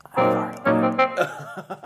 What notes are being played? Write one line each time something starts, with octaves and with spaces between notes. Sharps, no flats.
A#2 F#3 A#3 C4 D#4
A#2 F#3 A#3 C#4 D#4
C4
C4